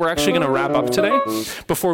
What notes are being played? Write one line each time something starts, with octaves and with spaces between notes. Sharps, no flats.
D3
C4
F4
D3
B2
D#4
C#5
A2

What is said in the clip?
we're actually going to wrap up today before